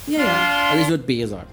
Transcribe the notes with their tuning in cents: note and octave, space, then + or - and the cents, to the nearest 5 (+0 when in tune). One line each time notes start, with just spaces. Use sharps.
D4 -30 F4 +0 C6 +0